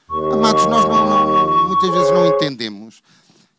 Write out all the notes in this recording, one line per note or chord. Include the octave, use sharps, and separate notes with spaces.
D#2 C#6
G#4 C5 C#5